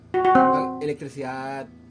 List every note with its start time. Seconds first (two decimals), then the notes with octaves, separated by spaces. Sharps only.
0.14 F#4
0.25 F#4
0.35 C4